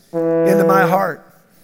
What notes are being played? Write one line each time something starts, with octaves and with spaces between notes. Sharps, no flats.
E3